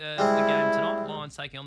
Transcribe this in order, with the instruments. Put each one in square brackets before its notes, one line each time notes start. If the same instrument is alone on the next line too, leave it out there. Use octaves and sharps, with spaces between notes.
[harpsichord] G3 G#3 C4 [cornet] E4